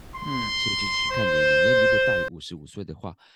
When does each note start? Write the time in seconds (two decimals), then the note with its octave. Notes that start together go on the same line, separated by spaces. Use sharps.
0.16 C6
1.11 C5